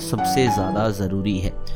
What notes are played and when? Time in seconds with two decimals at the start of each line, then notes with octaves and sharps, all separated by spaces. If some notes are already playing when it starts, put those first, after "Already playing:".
Already playing: E3
0.18 F#2 F#5
0.47 G#5
0.60 E3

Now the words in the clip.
सबसे ज़्यादा ज़रूरी है।